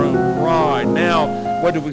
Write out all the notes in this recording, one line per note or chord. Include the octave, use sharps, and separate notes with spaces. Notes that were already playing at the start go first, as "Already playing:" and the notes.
Already playing: C#2 C3 F3
F#4
F4
G#4
A#2 G#3 C4 A#4
F5
F5